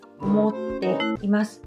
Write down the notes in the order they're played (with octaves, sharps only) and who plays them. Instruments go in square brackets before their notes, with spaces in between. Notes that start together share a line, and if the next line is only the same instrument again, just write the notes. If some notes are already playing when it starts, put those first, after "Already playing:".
[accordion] G2 D3 D#3 [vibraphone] C#4 B5
[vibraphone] A3 F#4 [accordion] C5
[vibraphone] C#4
[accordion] E3 D#4 [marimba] A#4 C#5
[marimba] A3 E4 [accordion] F#6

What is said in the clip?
思っています。